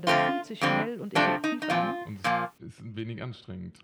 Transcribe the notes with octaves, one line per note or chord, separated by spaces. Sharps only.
D3 F3 A3 C4 F4
F2 D3 G3 C4
C3 F3 A3 C4 D4
D#4
D#4
A#2 F3 C4 F4
A#2 F3 A#3